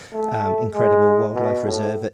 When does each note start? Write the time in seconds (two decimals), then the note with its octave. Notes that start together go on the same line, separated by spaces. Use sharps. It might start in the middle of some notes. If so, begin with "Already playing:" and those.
0.13 A3
0.73 G#3
1.34 B2
1.64 A2